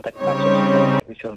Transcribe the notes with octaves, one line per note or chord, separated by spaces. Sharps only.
C#3 G3 C4 D#4 C#5